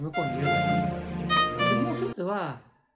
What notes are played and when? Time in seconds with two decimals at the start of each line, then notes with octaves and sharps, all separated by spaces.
0.14 F#2 D3 F3 G#3 F5
0.43 F5
0.72 D#2 D3 F3
1.30 B2 A#3 F4 D#5
1.59 D5